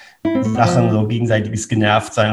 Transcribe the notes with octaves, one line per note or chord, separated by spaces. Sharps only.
E4
C4
A3
B2
F3